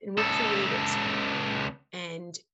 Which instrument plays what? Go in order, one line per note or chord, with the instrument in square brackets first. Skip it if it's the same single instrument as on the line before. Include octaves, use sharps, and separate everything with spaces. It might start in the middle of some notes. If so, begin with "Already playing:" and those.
[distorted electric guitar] C#2 A4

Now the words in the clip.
And we're creatives. And